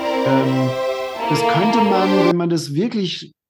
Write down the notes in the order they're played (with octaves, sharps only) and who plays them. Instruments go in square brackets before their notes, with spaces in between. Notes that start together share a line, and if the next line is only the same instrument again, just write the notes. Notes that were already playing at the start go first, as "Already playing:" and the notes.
Already playing: [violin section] C4 E4 A#4 D5
G4 C5 E5
A#3 E4 A4
D4 G4 C5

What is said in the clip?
Ähm, das könnte man, wenn man das wirklich